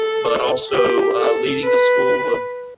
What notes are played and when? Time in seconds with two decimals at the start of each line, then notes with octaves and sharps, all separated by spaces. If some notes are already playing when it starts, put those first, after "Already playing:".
Already playing: A4
0.70 G4
1.18 A4
1.64 B4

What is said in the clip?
but also uh, leading a school of